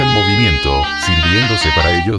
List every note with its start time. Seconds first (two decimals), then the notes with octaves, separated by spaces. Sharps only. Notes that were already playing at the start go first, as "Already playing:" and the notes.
Already playing: G#4
0.83 G4
1.02 F4
1.22 D#4
1.42 F4
1.62 D#4
1.80 G4